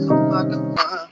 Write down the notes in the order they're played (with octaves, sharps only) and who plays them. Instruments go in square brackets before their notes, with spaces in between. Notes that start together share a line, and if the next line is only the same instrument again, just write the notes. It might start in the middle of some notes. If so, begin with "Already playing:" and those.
Already playing: [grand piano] D#3 G3 [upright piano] C#4
[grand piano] C3 [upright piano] D#4